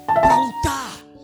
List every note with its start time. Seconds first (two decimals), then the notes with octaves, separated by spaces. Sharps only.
0.08 A5
0.16 E5
0.23 A5
0.30 A#5